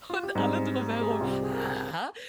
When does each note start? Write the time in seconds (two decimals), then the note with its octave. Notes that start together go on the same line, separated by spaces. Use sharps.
0.10 F4
0.23 G4
0.35 G#2 G3 C4 G#4
1.01 G#4
1.10 G4
1.20 C2 C3 G3 C4 F4
1.31 G4
1.42 G#4
1.53 A#4
1.64 A#4